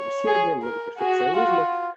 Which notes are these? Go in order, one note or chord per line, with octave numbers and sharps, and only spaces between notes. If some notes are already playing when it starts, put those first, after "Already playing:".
Already playing: C#5
G#4
A#4
F#4 G#4
F4